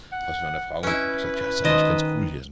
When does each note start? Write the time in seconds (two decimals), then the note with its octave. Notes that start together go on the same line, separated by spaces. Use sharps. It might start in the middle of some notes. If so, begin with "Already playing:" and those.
0.12 F#5
0.83 C#4 E4 B4
1.65 D#3 C5 D#5